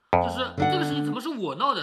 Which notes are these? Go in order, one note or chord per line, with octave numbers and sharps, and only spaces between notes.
F2
D3 D4 F#5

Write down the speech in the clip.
就是这个事情怎么是我闹的？